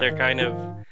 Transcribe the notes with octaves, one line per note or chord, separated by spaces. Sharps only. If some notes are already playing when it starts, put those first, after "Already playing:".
Already playing: G#2
D#3
F3